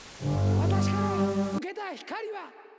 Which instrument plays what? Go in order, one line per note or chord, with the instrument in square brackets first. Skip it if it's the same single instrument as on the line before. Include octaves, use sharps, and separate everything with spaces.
[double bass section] G1
G3